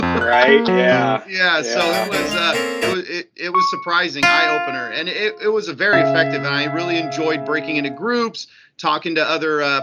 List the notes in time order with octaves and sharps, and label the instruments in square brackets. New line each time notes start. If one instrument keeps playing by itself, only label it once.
[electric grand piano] F2
F#6
A5
A#3
F#3
C3
[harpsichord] F#3 G4
F#3 D5 B5 C#6 D6
C2 D3 C4 C#4 A4 D#6
G#3 F5
A#3 C4 C#4 A4 A#4
A1 E2 F3 E4 A#4 A5
[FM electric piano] C#6
[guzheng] F4
[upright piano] C#3 [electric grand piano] E5